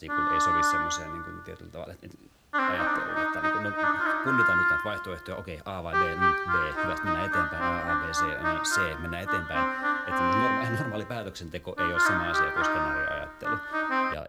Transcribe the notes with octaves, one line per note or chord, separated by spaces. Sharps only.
D4
D4
C4
D#4
D4
D#4
D#4
D#4
D4
F4
D#4
F4
G4
G4
F4
D#4
D#4
D4
C4
D4
D4
D#4
F4
D4
C4
D4
C4
D4
F4
D#4
G4
F4
D#4
D4
D#4
C4